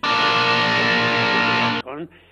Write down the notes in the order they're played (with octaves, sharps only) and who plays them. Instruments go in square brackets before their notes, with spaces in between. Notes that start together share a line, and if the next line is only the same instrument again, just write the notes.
[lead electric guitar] A#3 D4